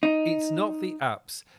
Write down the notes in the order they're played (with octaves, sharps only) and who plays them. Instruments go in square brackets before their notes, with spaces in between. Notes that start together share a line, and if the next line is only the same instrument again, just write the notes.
[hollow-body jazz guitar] D#4